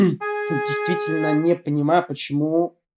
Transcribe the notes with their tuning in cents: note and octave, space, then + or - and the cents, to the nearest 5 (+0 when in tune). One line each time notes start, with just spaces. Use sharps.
G#4 +5 G#5 +0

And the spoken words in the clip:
действительно не понимаю, почему